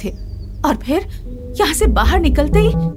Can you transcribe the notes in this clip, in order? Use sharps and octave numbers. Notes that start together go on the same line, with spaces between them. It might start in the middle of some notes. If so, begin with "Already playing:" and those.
A#1
C#2
A#1
E3
E3